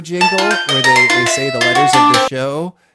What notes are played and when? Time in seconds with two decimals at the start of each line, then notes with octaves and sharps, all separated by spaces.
0.21 A5
0.38 F4
0.51 G6
0.69 D#5
0.84 A#5
0.96 C6
1.10 F4
1.26 E5
1.61 F4
1.75 F#4
1.93 D4
2.14 C4